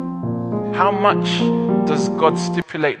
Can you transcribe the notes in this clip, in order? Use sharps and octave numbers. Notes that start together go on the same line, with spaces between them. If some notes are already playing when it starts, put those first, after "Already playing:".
Already playing: F3 C4
A#2
G#3
G#4
F3
A#3
G3
G3
F3